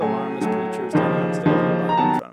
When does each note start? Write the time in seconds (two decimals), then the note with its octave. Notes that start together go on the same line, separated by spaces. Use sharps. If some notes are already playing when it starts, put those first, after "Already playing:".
Already playing: A2 F#3 A3 G#5
0.41 A2 F#3 A3
0.93 D#2 C#3 F3 A#3 D#4
1.45 D#2 C#3 F3 A#3 D#4
1.89 A#5
1.97 D#3 F#3 B3 A5